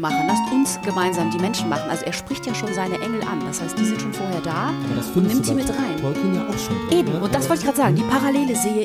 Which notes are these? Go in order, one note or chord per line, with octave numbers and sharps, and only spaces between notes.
C#4 F#5
A3 A#5
F4 A5
F#3 A5
F#3
A#5
F#3
A5
A2
F#3 A5
A2 F#5
C4 D#5
C4 C5
F#3
C#3 F4
C#3 F#4
D#2 A4
D#2 A4
A#3
A#3 F#4
F#3
C#4 F4
A3 F4
C#3
C#3 F#4
C#4 F4
C#3
F4
C#4
F4
A3
C#4 F#4
A2
C#4
C#4
A#4
F4 A4
F4
C#4
A3
C3 A4
A#3
F3
C3
F3
F3
A#3
C3
A2 A#4
A#3 C5
F3 A5
F5
A#3 F#5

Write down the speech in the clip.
machen, lasst uns gemeinsam die Menschen machen. Also er spricht ja schon seine Engel an, das heißt, die sind schon vorher da aber das und nimmt die mit rein. Tolkien ja auch schon drin. Eben, ne? und das Also- wollte ich gerade sagen, die Parallele sehe